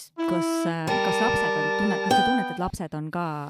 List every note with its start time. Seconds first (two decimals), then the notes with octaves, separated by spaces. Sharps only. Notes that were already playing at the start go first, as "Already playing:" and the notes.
0.18 E4
0.87 G3 A#4 A5
2.11 B3 G5